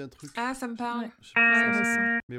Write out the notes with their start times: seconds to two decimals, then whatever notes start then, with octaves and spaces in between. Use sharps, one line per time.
1.36 A#3